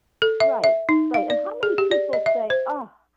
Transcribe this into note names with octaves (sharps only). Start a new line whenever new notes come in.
A4
E5
E5
D#4
F5
D5
G#4
G4
D5
D#5
E5
C5